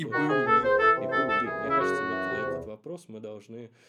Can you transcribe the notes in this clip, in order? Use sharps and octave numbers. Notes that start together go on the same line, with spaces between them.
D#3 F#4
C3 G#4
C#2 A4
C#2 C5
E3 A4
C3
C5
C2 A4
C2 A4
E3 G#4
C#3
E4
F#2 F#4
F#2
E3
C3
E2